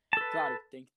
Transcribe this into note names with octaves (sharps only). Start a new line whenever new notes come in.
A4 B4 A5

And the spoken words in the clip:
claro, tem que